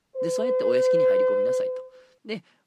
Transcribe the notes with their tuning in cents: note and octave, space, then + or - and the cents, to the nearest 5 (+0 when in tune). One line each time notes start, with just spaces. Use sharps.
C5 -40